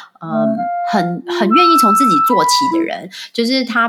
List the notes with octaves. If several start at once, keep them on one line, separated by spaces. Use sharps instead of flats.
A3
F5
F4
E6
B5
E4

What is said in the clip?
嗯。很很愿意从自己做起的人，就是他。